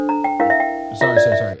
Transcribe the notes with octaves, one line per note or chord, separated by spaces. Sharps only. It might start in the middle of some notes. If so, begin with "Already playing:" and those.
Already playing: D4 A4 C5
A#5
G5
E4 A#4 F5
E5
G5
F4 A#4 E5
D5
E5